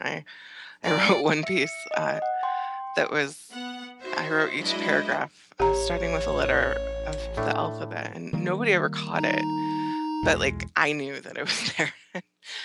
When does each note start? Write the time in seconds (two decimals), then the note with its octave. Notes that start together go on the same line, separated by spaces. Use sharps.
0.84 F2 G#2 D5
1.43 E5 C#7
1.91 D#5
2.22 F#5
2.43 G5 C6
3.51 B3 F#5
4.00 D#4 F#4 C5 E5
4.58 F#3 G#3 D4 E4 B4 D#5
5.60 A1 G4 C#5 A#5
7.37 A2 A3 D4
8.33 D#3 G3 A#3
9.17 D#4 A#5
10.23 B1 E2 G#3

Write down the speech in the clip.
I I wrote one piece uh, that was I wrote each paragraph uh, starting with a letter of the alphabet, and nobody ever caught it, but like I knew that it was there.